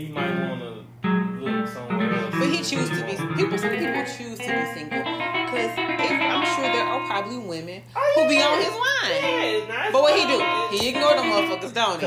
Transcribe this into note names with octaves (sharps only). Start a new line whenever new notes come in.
F3 G3
F#3 G#3
G3 A3
F#3 G#3
G3 A3
F3 G3
E3 F#3
D#3 F3
D#3 F3
D3 E3
D#3 F3
E3 F#3
F#3 G#3
G#3 A#3
A3 B3
A#3 C4
B3 C#4
B3
A#3 C4
A#3 C4
D4 E4
D#4 F4
E4 F#4
D#4 F4
E4 F#4
D#4 F4
D4 E4
C#4 D#4
D4 E4
F#4
D#4 F4
D#4 F4
D#4 F4
D4 E4
F#4
F4
E4
D#4 F4
D#4 F4
D#4 F4
E4 F#4
E4 F#4